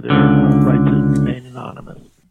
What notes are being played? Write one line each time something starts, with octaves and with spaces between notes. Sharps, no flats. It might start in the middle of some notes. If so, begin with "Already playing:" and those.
C#2 D3